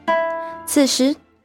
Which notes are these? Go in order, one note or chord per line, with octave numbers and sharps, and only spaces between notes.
E4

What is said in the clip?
此时，